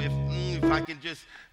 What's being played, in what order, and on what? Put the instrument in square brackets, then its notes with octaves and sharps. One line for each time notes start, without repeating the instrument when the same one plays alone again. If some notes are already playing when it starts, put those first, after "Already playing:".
Already playing: [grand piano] C#2
E4